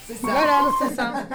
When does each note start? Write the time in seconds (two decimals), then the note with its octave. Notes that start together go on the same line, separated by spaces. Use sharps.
0.24 C#6
0.42 C6
0.61 C6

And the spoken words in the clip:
Ça. Voilà, c'est ça.